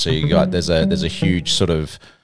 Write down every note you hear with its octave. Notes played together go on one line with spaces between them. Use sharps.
C3
D3
G3
F#3
G3
F#3
E3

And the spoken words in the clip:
So you got there's a there's a huge sort of